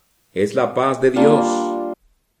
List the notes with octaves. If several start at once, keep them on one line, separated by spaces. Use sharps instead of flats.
G3 A#3 D4 F4